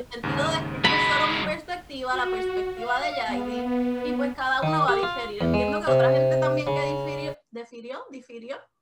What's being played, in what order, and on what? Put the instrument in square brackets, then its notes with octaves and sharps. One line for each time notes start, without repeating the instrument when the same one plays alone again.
[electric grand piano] D#2 G#2 C#3
[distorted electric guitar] F#3 G#3 [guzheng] B5
[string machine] F#4
F5
B3
[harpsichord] D#3
G4
F4
E2
G#3
C3
C#3